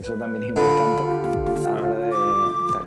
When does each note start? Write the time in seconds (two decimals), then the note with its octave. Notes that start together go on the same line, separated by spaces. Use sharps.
0.03 B4
0.56 D3 F4 B5
1.07 G4
2.12 D6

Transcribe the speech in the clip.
eso también es importante a la hora de... tal,